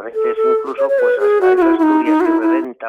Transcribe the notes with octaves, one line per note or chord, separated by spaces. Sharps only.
A4
A4
C#5
C#5
B4
G#4
F#4
F#4
E4
E4
D#4
D#4
F#4
E4
E4